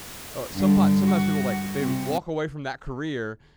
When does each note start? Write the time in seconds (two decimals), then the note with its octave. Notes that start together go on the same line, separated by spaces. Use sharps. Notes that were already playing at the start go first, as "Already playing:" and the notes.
0.53 G2 D3
1.05 F#4
1.80 C3